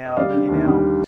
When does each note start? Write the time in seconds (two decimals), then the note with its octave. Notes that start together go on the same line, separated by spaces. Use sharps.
0.06 D#5
0.17 G3 D5 F5
0.33 D3
0.49 D#2
0.65 G3